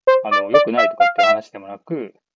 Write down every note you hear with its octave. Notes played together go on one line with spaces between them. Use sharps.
C5
D5
D5
E5
F5
F5
E5